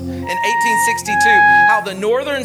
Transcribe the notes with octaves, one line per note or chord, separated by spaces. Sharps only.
A#5
G#5